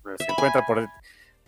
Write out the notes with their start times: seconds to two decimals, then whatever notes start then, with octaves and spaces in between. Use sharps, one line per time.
0.20 E5
0.29 B5
0.38 G#5